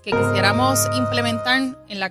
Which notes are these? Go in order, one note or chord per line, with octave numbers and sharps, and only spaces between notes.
G#2 C#3 B3 F#4 A#4 C5 D#5